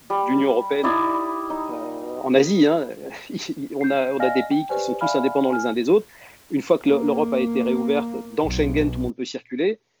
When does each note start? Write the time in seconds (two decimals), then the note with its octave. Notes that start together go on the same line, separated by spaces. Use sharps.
0.10 G3
0.83 D#4 E4 D5 D#6
1.50 D#4
3.81 G6 C7
4.19 D5 D#5 F5 G#5 F6 A#6
4.51 G5
4.69 G4 B4 C5 D5 G#5
5.01 D5 E5 F5 G#5 B5 F6
5.51 G#5 F6
6.85 A#3
8.45 B1